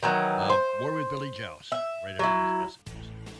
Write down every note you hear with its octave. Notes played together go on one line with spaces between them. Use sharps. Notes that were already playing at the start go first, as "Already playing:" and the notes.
D#3 E3 F#3
C5
E5
F#3 E4